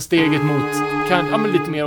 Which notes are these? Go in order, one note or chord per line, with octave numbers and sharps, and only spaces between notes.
D3 G#4